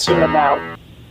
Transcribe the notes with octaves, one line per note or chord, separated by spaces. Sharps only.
E2